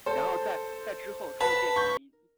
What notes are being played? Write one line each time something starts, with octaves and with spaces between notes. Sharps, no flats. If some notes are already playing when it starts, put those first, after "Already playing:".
A4 C5
B4 A5
C#6 G6